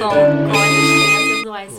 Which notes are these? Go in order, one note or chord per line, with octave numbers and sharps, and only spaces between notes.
D3 D#3 C#4 D4 E4
A4 D#6 C7